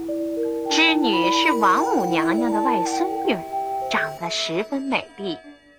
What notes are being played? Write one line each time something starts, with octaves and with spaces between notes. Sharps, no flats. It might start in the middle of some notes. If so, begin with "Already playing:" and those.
Already playing: E4
D5
A#4
G5
E4
D5
A#4
G5
E4
D5
A#4
G5
G4
G5
C5